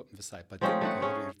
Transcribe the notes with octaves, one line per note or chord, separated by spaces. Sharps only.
F3 C4 C#4 D#4
A3 D#4 F#5
A3 C#4 G#4